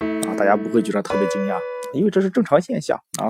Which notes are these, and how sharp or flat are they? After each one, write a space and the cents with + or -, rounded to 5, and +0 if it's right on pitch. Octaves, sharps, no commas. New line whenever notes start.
A3 +0 E4 -40
B4 +0 D5 -45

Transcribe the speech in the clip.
啊，大家不会觉得特别惊讶，因为这是正常现象啊。